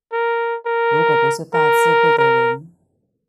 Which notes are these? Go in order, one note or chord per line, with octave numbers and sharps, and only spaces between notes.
A#4
A#4
A#4
A#4